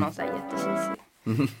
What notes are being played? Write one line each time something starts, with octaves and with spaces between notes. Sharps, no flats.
C#3 G3 B3
A2 E3 G3 B3 C#4 E4